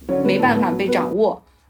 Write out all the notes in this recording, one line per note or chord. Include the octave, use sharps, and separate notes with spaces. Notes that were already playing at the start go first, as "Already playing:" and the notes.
D3 F#3 C#4 C#5
B3 B4
A2 A3 A4
B3 B4
F#3
B3 B4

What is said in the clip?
没办法被掌握，